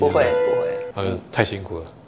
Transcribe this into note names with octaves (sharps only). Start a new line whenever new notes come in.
F5
A5
B4